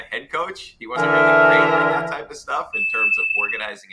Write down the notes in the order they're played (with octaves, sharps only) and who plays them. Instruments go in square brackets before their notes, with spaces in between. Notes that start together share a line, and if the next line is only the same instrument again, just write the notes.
[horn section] D3 E3 A#4 E5 G#5
[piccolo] E7